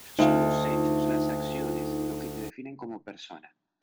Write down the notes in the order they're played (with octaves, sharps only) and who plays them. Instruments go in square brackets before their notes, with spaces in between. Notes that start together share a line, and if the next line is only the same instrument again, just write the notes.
[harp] D2 [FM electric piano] D#4 F4